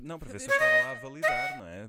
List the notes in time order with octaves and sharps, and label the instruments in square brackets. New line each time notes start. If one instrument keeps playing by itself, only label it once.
[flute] C#5
D#5
D#5
F#5